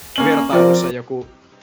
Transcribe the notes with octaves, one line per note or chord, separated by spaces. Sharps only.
A#3 C#4 F#7
F3 C4 A#4 D5